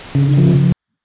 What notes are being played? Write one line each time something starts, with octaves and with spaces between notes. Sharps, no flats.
C#3
F3